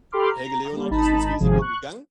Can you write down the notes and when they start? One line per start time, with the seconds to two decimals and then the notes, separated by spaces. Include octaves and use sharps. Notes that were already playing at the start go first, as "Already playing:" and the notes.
0.12 G4 A4 B5 C6 D6 F6
0.31 A#5
0.72 G3 A#3
0.91 G#1 D#4 A5 B5
1.40 G#1 C3 F3 G#4
1.59 C#6 F#6